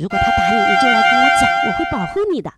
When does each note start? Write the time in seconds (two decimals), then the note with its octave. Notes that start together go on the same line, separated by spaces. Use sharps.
0.12 F5 G5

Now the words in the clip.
如果他打你，你就来跟我讲，我会保护你的。